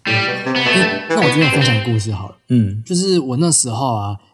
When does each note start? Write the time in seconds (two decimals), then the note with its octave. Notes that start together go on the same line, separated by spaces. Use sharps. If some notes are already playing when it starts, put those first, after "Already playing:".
0.07 A2 G3
0.27 B2
0.45 C3
0.56 B3
0.65 B2 A3
0.80 G2
1.09 E3
1.23 B2 B3
1.42 C4
1.52 G2
1.62 C4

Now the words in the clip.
嗯。哎，那我这边分享一个故事好了，嗯。就是我那时候啊，